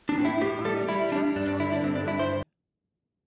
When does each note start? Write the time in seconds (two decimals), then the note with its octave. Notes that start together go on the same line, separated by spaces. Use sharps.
0.09 D4
0.18 A2
0.25 E4
0.41 A2 G4
0.65 G3 A4
0.89 G3 E4
1.12 G3 D4
1.36 G2 D4
1.48 D4
1.60 D3 E4
1.72 D4
1.83 G2 C4
1.95 D4
2.07 G2 E4
2.20 C5